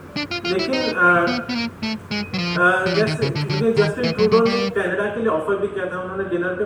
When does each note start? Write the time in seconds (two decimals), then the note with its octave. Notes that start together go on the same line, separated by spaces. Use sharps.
0.17 D4
0.31 F4
0.45 F4
0.59 E4
0.73 D#4
1.27 B3
1.49 B3
1.55 A#3
1.83 A3
2.11 G#3
2.34 F#3
2.38 F3
2.86 F3
2.94 E3
3.07 D#3
3.22 C#3
3.35 D3
3.49 D3
3.77 D#3
4.04 E3
4.19 F#3
4.32 F#3
4.46 G3